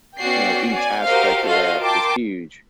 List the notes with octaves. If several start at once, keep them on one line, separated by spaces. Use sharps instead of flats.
B3 C#4 F#4 D5 G5 C7
D5 G#5
F#4 G4 A#4 C5 D#5 F5
F4 F#4 A4 D#5 F5
A#4 G5 A5 C6 D6